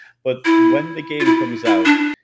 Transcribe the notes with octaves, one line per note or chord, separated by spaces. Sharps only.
E4
F4
E4
E4
D4